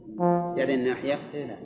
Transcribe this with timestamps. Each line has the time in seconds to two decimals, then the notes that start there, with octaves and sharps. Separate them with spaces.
0.19 F3